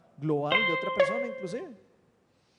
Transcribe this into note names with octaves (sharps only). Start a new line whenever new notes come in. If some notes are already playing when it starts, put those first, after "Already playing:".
C5 C6
C#5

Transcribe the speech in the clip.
global de otra persona inclusive,